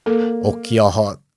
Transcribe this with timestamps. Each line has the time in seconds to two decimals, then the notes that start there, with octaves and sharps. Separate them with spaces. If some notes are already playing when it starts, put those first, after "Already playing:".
0.06 A#3 A4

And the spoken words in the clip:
Och jag har